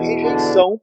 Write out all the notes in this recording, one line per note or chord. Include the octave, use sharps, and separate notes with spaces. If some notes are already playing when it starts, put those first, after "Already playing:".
Already playing: E2 B2
D3 D4